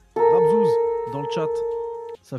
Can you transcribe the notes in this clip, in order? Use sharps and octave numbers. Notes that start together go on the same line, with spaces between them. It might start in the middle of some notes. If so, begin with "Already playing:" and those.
A4 A#4